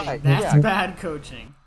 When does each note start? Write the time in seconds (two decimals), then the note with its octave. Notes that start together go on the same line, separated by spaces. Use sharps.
0.23 C#3
0.51 D3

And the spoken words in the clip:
Right, That's yeah. bad coaching.